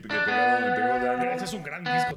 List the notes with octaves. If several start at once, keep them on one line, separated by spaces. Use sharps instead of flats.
D4
B3
B3